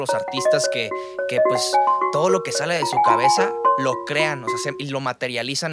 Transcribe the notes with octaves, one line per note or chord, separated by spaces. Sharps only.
C#5 A#5
F#5
F#4
D#5
C#5
F#4
C#5
D#5
F#4
F#5
C#5 G#5
C6
F#4 C#6
C#6
A#4
C#5
F4 A#5
F#5
G#5
C6
F4 A#5
G#5
A#4 F#5
C#5 C6
F4
F4
F#4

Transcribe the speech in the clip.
los artistas que, que, pues, todo lo que sale de su cabeza lo crean, o sea, se, y lo materializan